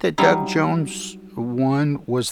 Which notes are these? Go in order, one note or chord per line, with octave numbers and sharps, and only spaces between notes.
F#3 G3 D#4 E4